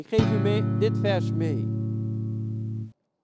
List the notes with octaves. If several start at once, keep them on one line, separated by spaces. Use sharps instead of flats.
A2 C#3 F#3